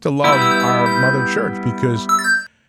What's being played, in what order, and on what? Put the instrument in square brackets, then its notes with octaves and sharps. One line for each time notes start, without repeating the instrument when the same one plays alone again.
[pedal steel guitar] G3 B3 E4 [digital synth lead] E6
[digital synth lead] G6
E6
G6
E6
G6
E6
A6
G6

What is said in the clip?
to love our mother church because